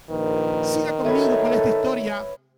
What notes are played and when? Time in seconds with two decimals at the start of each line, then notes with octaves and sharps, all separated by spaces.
0.11 A#1 D#2 D#3 B4
1.04 A4 B4 C#5 E5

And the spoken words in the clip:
Siga conmigo con esta historia,